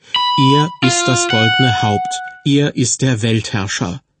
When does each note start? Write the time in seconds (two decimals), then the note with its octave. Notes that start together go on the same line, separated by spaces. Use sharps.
0.16 B5
0.84 F4
1.30 F#5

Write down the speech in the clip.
Er ist das goldene Haupt, er ist der Weltherrscher,